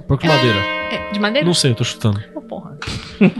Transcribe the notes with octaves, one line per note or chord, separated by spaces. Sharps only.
D#4 C5